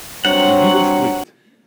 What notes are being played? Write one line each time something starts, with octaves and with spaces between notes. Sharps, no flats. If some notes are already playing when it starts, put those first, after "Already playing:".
G2 F#3 C4 C#5 F#5